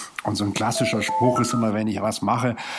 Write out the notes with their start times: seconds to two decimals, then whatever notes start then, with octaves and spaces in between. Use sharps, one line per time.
0.75 E5
0.94 C5
1.08 A5
1.24 D#5
1.36 E6
1.51 D#6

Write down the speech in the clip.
Und so ein klassischer Spruch ist immer, wenn ich was mache,